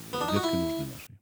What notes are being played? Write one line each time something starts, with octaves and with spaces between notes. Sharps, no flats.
B3
D4
D#4
F#4
E4